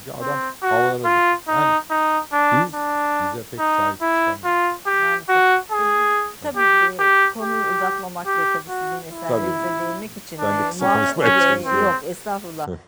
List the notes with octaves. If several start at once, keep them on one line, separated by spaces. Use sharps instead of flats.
C4
F#4
F4
D#4
D#4
D4
D4
D#4
E4
F4
G4
F#4
G#4
G4
G4
G4
G4
F#4
E4
D4
C#4
C#4
C4